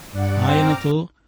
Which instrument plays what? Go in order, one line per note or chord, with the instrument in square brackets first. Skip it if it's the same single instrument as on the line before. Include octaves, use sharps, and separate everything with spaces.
[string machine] G2 D5 F#5
[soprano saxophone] C4 [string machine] A#5 D6 F6